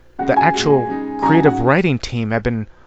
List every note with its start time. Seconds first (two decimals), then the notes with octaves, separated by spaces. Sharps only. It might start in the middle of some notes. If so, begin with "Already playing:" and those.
0.19 C#3 G#3 F#4 F#5
0.36 G#5
0.53 A#2 G#3 F#4
0.88 C#3 G#3 D#4
1.22 C#3 F#3 D#4 F#4 A#5
1.33 G#5
1.45 F#5